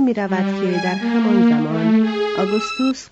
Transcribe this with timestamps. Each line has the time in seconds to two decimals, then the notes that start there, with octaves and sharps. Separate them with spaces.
0.25 G3
0.67 G#5
0.99 A#3
1.67 A3
2.01 G#4
2.45 E6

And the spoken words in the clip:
می رود که در همان زمان آگوستوس